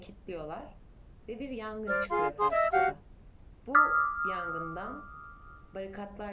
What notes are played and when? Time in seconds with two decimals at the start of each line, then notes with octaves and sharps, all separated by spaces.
1.88 C5 D5 F6
2.10 F4 G#4 F5 C6
2.38 G#4 C6 D#6
2.51 D#5 E5 E6
2.72 F#4 G4 F5 F#5
3.75 D6 D#6 F6